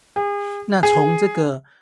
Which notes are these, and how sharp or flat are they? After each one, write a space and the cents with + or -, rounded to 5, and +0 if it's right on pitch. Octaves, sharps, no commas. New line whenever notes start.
G#4 -40
G#4 +0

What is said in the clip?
那从这个